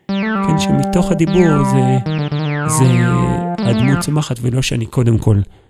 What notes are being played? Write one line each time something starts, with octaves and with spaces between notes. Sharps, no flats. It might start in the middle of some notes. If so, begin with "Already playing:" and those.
G3
A3
G3
G3
D#3
D3
D3
D#3
D3
D#3
F3
A3
G3
A3
G3
F3